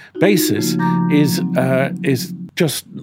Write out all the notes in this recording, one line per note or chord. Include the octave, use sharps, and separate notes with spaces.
D#4 F4 F#4
C#3 F3 A3 A#3
F3 A#5 D6 G6 A#6
F#3 C4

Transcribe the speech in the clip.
basis is uh, is just